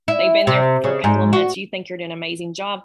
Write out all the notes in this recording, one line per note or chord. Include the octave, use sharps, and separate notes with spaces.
E4
C3
C#3
G#2
F#4